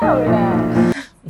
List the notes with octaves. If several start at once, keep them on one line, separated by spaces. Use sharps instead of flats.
B1 D#5
A#2 F3
B1
A#2 F3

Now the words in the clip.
habla?